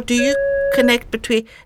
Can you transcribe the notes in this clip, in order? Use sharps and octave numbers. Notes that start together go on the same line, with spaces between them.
C#5